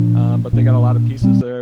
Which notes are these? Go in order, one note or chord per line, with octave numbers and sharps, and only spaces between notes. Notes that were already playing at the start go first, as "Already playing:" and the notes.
Already playing: A#2 F3 D4
A#2 A#3 D4
A#2 G3 C4